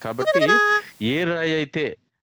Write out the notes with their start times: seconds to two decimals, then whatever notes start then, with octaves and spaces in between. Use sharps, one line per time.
0.19 G4
0.26 D#5
0.33 C#5
0.40 D#5
0.47 G#4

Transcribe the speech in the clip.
కాబట్టి ఏ రాయి అయితే